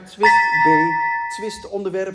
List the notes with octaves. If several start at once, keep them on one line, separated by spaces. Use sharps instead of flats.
A#5 A6 B6